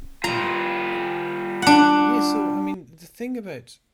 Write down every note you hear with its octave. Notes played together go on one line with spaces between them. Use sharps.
G3 F4 A#5
D4 F#5